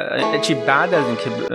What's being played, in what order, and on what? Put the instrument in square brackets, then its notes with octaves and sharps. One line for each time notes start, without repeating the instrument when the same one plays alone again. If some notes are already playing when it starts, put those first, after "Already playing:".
[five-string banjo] E3 A3 E4 [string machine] G#4
[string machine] B4
[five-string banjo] F3 A3 D4 [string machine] D5